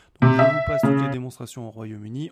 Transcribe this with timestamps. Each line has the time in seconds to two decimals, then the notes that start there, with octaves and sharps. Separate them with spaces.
0.22 C3
0.39 E5
0.83 C#3